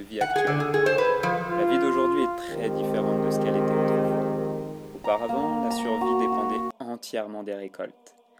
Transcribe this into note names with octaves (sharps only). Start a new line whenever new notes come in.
F#5
G#4
D3
G#4
G#4
C5
B4
F3
F4
D#3 F3 G#3 C4 G4
A#5
A#3
A#5
F#4
F#4